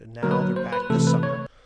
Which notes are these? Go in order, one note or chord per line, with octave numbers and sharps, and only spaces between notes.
D3 F#3 A#3 A#4
B4
C5
B4
C3 E3 A3 A4
B4
C#5